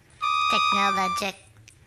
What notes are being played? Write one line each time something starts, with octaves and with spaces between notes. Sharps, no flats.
D6 D#6